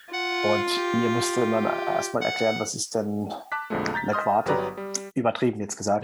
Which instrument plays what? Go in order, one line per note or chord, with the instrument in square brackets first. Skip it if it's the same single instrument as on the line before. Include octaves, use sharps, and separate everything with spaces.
[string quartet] F4 [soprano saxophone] F#5
[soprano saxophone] G4
F#5
[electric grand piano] A5 D6 F#6 B6
B1 F2 D3 F3 G#3 A3
A#5 G6 A6 B6
D#5 C6 D#6 F6
G1 F#3 G4 B4 D5 A#5
G3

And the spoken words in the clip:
Und mir musste man erstmal erklären, was ist denn eine Quarte? Übertrieben jetzt gesagt.